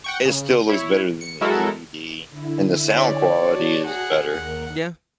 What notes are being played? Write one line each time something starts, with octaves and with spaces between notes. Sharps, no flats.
F#5 G5 C#6
C#3
E4 C#5
C#7
F#3 G#3 E4 F#4 A4 A#4
D3 E4
C#5 D5
F#4 A5
G#4 F#5
D#2 A#4 F#5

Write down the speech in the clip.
It still looks better than the DVD, and the sound quality is better. Yeah,